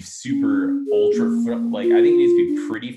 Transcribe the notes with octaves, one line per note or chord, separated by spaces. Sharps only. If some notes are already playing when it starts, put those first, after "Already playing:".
C#4
G#4
A#3
F4
D4